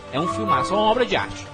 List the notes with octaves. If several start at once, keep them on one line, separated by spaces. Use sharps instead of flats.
D6
E4 C#6
C5 C#6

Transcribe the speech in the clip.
É um filmaço, é uma obra de arte.